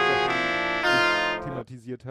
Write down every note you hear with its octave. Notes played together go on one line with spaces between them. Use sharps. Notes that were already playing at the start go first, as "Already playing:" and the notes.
Already playing: A#2 F3 F#4 G#4
D4 E4
A2 F3 D#4 F4